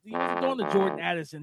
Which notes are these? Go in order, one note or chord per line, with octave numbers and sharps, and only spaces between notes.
F2
D2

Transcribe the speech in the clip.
He wasn't throwing to Jordan Addison.